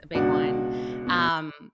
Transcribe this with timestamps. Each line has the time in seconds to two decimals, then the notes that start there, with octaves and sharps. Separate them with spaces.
0.14 C#2 B2 D4 F#4
1.07 B2